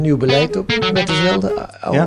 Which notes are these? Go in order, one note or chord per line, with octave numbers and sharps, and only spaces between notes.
B3 A4
G#4
A#3 A4
F#3
G3
F#3
G#4